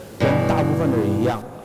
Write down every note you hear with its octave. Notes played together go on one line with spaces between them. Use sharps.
G2 B2 E3